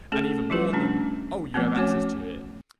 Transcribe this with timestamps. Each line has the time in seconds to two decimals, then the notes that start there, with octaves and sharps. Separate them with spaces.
0.12 A3 C#4 G#4 A4
0.50 F3 G3 E4 F4 G4 B4
0.73 A3 C#4 D4
1.54 F3 A3 B3 C4
1.76 A3 C#4 F#4 C#5 G#5 D6